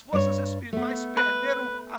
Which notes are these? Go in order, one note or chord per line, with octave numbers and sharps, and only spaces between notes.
G2 C#5
A3 B3
B4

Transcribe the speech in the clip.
forças espirituais perderam a